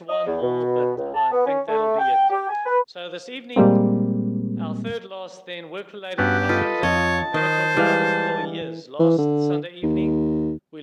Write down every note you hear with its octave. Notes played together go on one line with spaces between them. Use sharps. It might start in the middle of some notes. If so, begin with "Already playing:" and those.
D#5
E2
B2
C#2
A5
B3
C#4
A3
G5
G4
G#5
B4
A#2 G3 G#3 A#3 C4
G2 B3 C#4 F#4 G4
F4 A4 B4 D#5
F2 C#5 D#5 A5
D#3 C5 D#5
E3 G3 G#3 F5
E3
D3
D#2